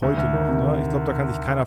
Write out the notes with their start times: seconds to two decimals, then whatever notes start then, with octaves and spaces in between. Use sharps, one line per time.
0.02 D2
0.17 D2
0.33 D#3
0.48 C3